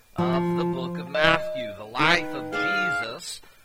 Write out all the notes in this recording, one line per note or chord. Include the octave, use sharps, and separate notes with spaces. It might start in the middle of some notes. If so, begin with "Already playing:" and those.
F3
D#5
D#3 B4
G#4 C5 D5 F5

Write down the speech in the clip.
of the book of Matthew, the life of Jesus